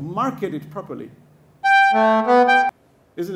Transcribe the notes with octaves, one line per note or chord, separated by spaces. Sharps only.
G5
A3
B3
G5